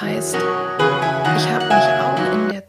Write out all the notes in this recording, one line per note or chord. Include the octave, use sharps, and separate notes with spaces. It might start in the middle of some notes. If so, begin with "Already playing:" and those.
Already playing: E2 D#3 F#3
B2 F#3 C#4 A#4 C#5
E2 C#3 F#3 C#4 G#4 B4
E5 G#5
D#3 F#3 A#3 D#4 F#5 A#5
F#5
C#3 F#3 A#3 E5 G#5
A#2 F#3 B3 D#4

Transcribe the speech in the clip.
heißt, ich habe mich auch in der